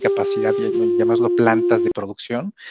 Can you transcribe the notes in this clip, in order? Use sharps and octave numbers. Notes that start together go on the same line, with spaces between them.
G4
F4
F4
E4
F4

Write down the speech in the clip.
capacidad, llamémoslo plantas de producción,